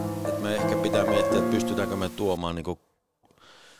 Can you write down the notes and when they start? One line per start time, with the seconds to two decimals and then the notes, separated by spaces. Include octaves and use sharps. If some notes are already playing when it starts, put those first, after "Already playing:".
Already playing: G#2 E3
0.25 D5
0.58 G#2 E3 C5
0.93 D5
1.01 C#5
1.08 C5
1.15 C#5
1.29 A#2 F3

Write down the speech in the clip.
että me ehkä pitää miettiä, että pystytäänkö me tuomaan niin kuin